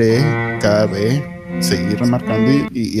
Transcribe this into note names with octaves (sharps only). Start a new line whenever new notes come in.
A#2
F3
F3 B3
A3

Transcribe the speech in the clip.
es cada vez seguir remarcando y,